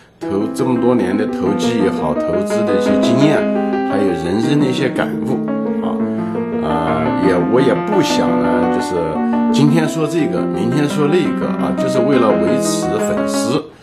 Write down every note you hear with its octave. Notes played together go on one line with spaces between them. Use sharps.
E3
C4
E3
B3 C4
C4
C4
G4
F3
A#3
F3
A#3
D#4
G#3
G#3
B3
G#3 C4
E4
G#3
G#3 C4
G4
G4
C#4
G4
G4
D#3 B3
F#3
D#3
D#3 A3
D#3
D#3
C#4
A#3
C#4
A2
F3
A#3
A#3
D4
A#2
C4 D4
F3
F3
F3
F3
D4
B3 D4
F3
D4
F#4
D4
D4
A#3 F#4
D4
A3
C4
E4
E4
F3 G4
C4
G4
C4
G3
G4
F#3 C4
G3
C4
D#4
G#3
C4
E3 G#3
G#3
D#4
F#4
G#3
C#4
C#4